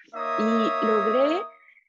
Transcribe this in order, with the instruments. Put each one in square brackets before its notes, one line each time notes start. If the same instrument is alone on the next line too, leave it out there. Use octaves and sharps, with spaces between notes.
[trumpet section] A#3 D#4 C#5 E5 D#6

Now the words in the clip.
Y logré,